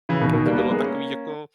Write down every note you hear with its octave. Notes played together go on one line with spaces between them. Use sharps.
C#3 E3
B2 D#3
B2 D#3
G3 A#3
B3
G3 A#3
G#3 B3
A#3 C#4